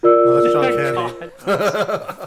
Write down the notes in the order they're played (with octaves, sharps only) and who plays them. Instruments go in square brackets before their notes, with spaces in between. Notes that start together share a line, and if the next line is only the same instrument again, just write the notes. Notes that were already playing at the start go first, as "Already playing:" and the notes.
[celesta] F4 A#4 D5 E6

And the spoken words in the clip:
No, that's John Candy.